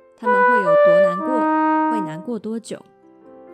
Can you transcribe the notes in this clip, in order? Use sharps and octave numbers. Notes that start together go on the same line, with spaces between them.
B4
D5
D#4